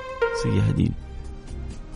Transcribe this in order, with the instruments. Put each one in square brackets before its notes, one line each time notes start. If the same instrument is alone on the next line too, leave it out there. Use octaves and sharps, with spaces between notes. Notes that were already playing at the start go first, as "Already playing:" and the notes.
Already playing: [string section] C5
[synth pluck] A#4